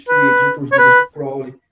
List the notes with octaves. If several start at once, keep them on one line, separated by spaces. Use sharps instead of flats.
B4
C#5
B4